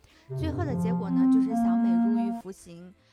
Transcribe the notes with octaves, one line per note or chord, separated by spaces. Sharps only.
C3
F2
G2
C3
F3
C4
A#3